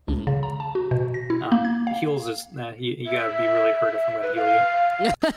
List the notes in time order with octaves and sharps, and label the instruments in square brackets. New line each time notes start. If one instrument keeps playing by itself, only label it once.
[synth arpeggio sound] C#2
C#3
A#5
A5
F#4
B2
A#6
E4
A#3
G#6
F5
[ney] E5
B4
F5